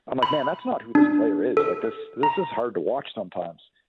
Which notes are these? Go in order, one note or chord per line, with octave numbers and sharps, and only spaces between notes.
B5
D4
A4
A#5